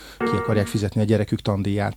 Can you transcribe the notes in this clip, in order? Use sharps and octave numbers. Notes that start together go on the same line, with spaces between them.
A#3 F#4 A4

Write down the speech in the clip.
ki akarják fizetni a gyerekük tandíját.